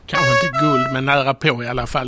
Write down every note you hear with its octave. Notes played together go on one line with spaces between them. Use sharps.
C#5
E5